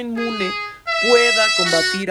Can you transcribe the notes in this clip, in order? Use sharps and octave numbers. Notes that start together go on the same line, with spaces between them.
G#4
E5
F#4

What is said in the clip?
inmune pueda combatir